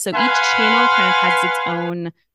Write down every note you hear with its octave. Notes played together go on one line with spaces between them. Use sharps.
B4 F5 F#5 G#5 C6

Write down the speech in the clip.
So each channel kind of has its own